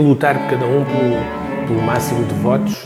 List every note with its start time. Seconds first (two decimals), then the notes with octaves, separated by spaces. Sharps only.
0.24 D3 G#3 C#4 E4 A4
0.53 C#3 F#3 A3
0.82 B2 A3 D4 A4
1.11 D2 D3 F#3
1.41 C#3 F#3 A3
1.70 E2 D3 A3 E4 A4
2.00 D3 F#3 C#4
2.29 E2 D3 G#3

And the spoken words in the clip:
lutar cada um pelo, pelo máximo de votos,